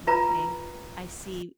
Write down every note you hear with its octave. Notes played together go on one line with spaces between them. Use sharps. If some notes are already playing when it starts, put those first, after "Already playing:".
F4 B4 A#5